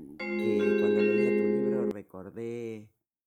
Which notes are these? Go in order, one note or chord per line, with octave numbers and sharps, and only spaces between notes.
G#3 C4 F4 C5
G#4
G#3 C4 F4 G4
G#4
G#3 C4 F4 A#4
C5